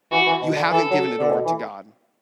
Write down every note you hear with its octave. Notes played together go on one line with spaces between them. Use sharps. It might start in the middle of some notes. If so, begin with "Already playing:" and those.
E3 F#4
E3
B2
D3
E3 A4
F#3
D3
B2
E3